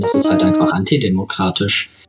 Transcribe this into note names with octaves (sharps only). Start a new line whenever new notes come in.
A#4
C#4
D#4